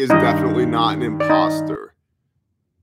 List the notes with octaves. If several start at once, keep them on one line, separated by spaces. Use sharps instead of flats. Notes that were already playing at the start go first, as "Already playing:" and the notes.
G2 D#3 G3 D#4 D#5
D5
D#4 D#5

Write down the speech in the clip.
is definitely not an imposter.